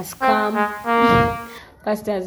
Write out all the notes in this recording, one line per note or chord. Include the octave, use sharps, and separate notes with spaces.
C4
G#3
A#3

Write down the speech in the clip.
scam. pastors